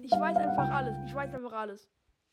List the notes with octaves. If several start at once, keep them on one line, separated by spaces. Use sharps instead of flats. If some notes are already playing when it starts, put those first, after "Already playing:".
Already playing: B3
G3 F5
F5
F#5
C#2 G5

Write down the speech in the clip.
Ich weiß einfach alles. Ich weiß einfach alles.